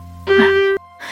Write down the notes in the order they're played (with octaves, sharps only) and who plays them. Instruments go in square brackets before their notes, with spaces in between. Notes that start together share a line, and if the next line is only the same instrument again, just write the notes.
[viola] G4